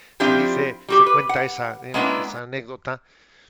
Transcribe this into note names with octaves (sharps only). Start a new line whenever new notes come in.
F3 C4 D4 E4 F4 G4
G3 F#4 G4
B4
F#5
G#3 A#3 B3 C#4 D4 E4